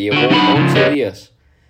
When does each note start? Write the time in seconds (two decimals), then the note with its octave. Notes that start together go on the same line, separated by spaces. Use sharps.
0.12 D3 F#4
0.30 F#3 D4 D#4 F#5 G5 B5
0.56 C#3 F3
0.75 G4 B4 C#5 D#5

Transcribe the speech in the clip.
llevó once días